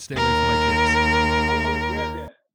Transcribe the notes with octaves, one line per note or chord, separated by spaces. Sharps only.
D#2 A#4